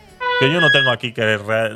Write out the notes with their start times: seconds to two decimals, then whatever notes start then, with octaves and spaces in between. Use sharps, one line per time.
0.21 B4
0.59 G#6